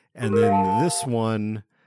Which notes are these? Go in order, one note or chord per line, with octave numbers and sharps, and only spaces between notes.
G4
A#4
F5
A5